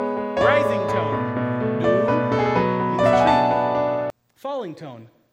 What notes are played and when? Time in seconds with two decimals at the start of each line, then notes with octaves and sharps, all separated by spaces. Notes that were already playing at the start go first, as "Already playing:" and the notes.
Already playing: G#3 B3 C#5
0.17 G#3
0.37 C#5
0.41 A2 D5
0.64 G#3
0.88 A2
1.12 B2
1.36 B2
1.60 A3
1.84 A3 D5
2.08 B2 B4
2.31 B2 A4
2.39 G#4
2.46 A4
2.55 F#3 B4
2.80 B3
2.99 D5
3.03 B2 E5
3.13 F#5
3.20 G#5
3.27 D4 A5
3.51 B3
3.75 D4